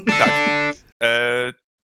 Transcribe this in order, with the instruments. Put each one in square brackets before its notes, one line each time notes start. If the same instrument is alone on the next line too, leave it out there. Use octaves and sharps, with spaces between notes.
[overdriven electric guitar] D4 A4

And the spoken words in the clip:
Tak. E,